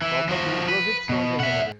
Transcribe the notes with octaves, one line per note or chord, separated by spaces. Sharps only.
E3
F3 F#4
B4
B2
E5 F#5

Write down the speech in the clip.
Falta duas edições ainda, galera.